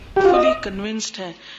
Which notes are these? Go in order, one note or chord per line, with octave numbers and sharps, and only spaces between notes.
G4
F4
D#5